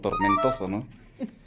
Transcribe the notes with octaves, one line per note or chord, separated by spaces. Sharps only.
D#6
A#5
D6
E5